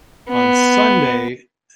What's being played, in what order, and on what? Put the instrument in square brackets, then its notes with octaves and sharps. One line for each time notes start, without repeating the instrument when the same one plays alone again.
[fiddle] B3